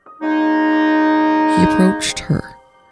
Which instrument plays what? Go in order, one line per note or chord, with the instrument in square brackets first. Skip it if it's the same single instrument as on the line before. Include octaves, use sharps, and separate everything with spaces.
[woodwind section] F#3 G#3 A#3 D#4